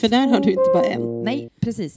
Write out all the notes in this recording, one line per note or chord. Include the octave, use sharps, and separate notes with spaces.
C#4
C5
A#2